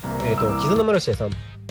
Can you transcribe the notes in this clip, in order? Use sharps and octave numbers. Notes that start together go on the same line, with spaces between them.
C2 C3 E3 A#3
C2 C3 E3 A#3 E6
D6
D6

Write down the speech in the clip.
えっ、と、絆マルシェさん、